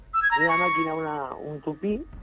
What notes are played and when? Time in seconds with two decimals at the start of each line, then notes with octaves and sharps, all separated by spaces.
0.14 E6
0.23 G#6
0.31 A#5
0.40 A#6
0.49 C#6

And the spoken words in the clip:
de una máquina una, un tupí,